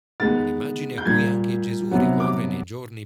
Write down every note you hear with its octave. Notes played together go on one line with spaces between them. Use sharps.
D#3 G#3 B3 A6
G6
A#2 G3 A#3 G#6
C3 D#3 F#3 B3
D6